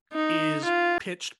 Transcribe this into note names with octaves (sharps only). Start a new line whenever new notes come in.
D#4
F4